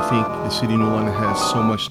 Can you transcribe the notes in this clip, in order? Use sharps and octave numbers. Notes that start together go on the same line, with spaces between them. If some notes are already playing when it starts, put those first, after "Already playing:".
Already playing: E3 A3 D4 F4 D#6 E6
D6
E2 B2 G#3
E2 B2 G#3 D6
D6
C3 D#3 F#3 B3 D4 C#6
D#6
D6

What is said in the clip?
think the city of New London has so much